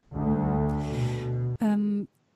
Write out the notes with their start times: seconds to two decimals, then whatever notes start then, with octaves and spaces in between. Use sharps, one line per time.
0.14 D2
0.88 B2